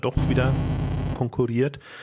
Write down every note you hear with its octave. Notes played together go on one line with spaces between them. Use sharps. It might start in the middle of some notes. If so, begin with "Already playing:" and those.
G1 E2 C3 D#3